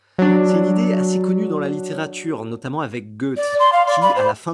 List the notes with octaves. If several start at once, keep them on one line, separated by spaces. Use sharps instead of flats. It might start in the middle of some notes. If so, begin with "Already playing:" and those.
F#3 D4
D5
C6
F5
D5
B5
C5